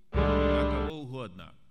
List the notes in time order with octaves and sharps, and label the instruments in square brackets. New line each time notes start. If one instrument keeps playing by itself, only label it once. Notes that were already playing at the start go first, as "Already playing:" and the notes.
[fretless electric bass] C2 A2 D#3 [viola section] D3 G3 G#3